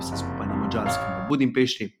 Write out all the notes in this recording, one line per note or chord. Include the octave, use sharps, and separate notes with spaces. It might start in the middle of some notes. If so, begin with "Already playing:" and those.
Already playing: F#1 F2 C3
F#1
F2 C3
A1 C#5 F5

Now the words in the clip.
vse skupaj na mačarskem v Budimpešti.